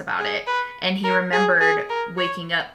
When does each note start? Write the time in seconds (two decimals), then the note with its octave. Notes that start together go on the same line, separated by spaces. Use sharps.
0.19 G#4
0.47 B4
1.04 A#4
1.33 G#4
1.61 G#4
1.90 A#4
2.18 C#5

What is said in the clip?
about it. And he remembered waking up